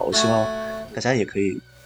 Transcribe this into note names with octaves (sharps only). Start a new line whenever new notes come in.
A3 F#4 G#5